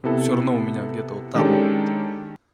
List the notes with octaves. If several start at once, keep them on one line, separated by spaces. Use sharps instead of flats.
C3 B3 E4 A4
D#3 G#3 C#4 D4 G4 A4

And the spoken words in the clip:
все равно у меня где-то вот там вот